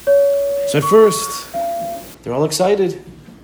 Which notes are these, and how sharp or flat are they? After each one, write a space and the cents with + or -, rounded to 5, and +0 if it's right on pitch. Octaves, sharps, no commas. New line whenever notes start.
C#5 +25
C#6 +20
F5 -40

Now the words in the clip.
So at first, they're all excited.